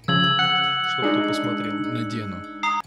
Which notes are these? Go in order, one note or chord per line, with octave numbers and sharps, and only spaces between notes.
C#3 F3 E6 G#6 F#7
F#5 F#6 C#7 F#7
G#3 D4 D#4
A#5 D#6 C7